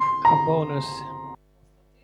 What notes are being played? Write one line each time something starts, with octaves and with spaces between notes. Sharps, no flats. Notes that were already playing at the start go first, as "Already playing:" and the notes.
Already playing: C6
A#5